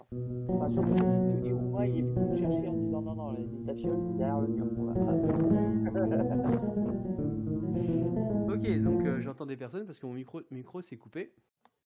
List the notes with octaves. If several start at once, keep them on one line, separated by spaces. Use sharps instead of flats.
B2
B2
A#2 F#3
A#2
F3
A#2
F#3
B2
B2
B2
B2
B2
B2
A#2 F#3
F3
A#2
E3
A#2
E3
A2
A2
A2
A#2
A#2
A#2
A2 F3
A2
A2
A#2
A#2
A#2
A2 F#3
E3
A2
D#3
A2 E3
G3
A2 G#3
A2
A2
B2 A3
B3
B2
B3
B2 A#3
A#2 G#3
G#3
A#2
G3
A#2
F#3
A2 D3
A2
D#3
A2
F#3
B2 F3
E3
B2
F3
B2 A3
A2 G#3
A2
A2
A#2 F3
A#2